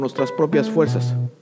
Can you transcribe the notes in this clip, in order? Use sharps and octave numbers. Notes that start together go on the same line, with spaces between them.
B4
A3
B2